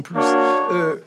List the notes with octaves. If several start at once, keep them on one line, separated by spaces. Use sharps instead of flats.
A#3 D4 F#4 C#5